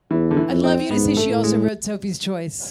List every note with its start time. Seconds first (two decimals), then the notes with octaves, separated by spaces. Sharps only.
0.11 E2 E3
0.31 D3
0.37 E3
0.51 F2
0.64 C4
0.90 G#2 B3
1.17 A3
1.30 A2
1.44 G#3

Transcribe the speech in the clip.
I'd love you to say she also wrote Sophie's Choice.